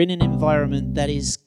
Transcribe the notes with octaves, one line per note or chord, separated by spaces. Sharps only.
C2 C3 G3 B3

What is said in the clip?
in an environment that is